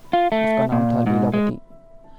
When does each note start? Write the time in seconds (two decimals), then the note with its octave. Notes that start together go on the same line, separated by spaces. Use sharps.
0.13 F4
0.32 A3
0.72 A#2
1.06 G#2
1.34 G#3